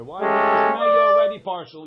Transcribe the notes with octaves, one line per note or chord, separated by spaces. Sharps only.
G#3 A3 C#4 G4 A4
D5